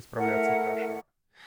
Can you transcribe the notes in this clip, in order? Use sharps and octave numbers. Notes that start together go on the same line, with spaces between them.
A3 E4 A#4 F#5